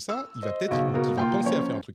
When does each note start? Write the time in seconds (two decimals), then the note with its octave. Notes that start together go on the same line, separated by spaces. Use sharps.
0.09 E6
0.43 C5 D#5
0.68 B1 C#3 F#4
0.94 B2 F#4 A#4
1.17 A#3 F4 G5
1.44 F3 C#4 C#5